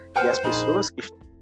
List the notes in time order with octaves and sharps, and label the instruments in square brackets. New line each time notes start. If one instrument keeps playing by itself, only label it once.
[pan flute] B4 [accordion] C5 [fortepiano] F#5 G5 F6
[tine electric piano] A#1 D#4 G#4 [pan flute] B5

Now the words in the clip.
E as pessoas que